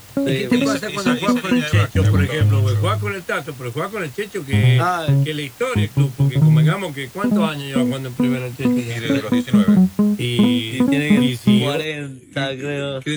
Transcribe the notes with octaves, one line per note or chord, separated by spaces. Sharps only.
C#4
B3
C#4
B3
B3
B3
G#2
F#2
G#2
F#2
G#2
G#2
B2
C#3
G#2
C#3
C#3
C#3
D#3
B3
G#3
B3
B3
B3
C#4
B3
G#3
G#3
F#3
G#3
G#3
B3
B3
C#4
G#3
B3
G#3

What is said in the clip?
¿Y sí, qué te pasa esa- cuando esa juegas con el Checho, por ejemplo? mucho. Juegas con el Tato, pero juegas con el Checho que, Ah, que la historia del club, porque convengamos que ¿cuántos años lleva jugando en primera el Checho? y desde los 19. Y, Y tiene y si- 40, creo, Que sí.